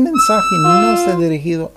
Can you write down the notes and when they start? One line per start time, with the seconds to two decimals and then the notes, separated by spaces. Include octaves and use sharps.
0.16 E6
0.65 F4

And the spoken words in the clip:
mensaje no está dirigido